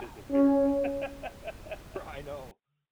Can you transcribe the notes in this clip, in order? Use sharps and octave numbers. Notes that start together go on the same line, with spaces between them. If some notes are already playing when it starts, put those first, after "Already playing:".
C#4